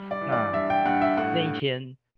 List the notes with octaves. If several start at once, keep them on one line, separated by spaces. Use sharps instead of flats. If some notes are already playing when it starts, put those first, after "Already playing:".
Already playing: G3
D5
E3
D5
G2 E5
G5
G2 F#5
E5
A2 F#5